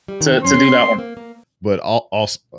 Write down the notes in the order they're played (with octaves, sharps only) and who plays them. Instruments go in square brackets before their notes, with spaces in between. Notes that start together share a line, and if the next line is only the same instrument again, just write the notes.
[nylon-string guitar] G3
D#3
C4
[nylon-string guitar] C#4 [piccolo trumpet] C6
[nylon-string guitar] C4
A#3
A#3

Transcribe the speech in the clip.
to to yeah. do that one. But also,